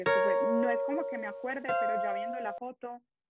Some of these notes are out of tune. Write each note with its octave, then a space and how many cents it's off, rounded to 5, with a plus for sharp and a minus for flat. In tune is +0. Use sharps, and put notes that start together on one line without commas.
A#4 -5 C#5 +0
C5 +0 F5 -20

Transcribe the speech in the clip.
esto fue, no es como que me acuerde, pero ya viendo la foto,